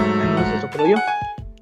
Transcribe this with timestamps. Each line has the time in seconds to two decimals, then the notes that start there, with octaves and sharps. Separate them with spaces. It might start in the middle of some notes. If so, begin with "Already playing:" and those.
Already playing: G#2 F#3 A3 E5
0.37 F#5
0.79 A5
0.85 G#5
0.96 F#5
1.07 G#5